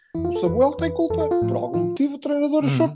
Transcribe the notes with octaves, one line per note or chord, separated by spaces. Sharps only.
F2 E3 E4
F4
A4
F2 E3 B4
F2 E3
F2 E3 A4
A4
F4
A2 F3
A2 F3 F4